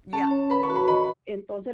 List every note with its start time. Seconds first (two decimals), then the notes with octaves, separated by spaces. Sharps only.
0.13 C#4 A5
0.31 C#5
0.50 B4 B5
0.63 C#6
0.70 F#4
0.76 B5
0.88 D#5 B5